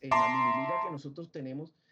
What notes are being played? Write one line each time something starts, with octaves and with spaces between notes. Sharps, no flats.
E5 A5 A#5 C6 D6